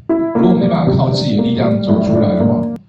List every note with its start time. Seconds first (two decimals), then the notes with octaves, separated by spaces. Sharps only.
0.09 E4
0.35 A#3
0.60 G3
0.87 C3
1.12 D4
1.38 A#3
1.64 G3
1.89 A2
2.15 D4
2.40 A#3